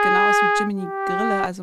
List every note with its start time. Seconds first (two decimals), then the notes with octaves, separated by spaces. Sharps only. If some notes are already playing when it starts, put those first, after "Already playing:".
Already playing: G#4
0.76 G4